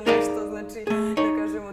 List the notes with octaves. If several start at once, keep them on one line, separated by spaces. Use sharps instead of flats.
D#4 G#4 A#4 D5 D#5 F5
A3 G#4
D#4 C#5